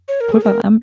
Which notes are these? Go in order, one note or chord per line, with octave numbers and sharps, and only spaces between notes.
C#5
A#4
G#4
A#4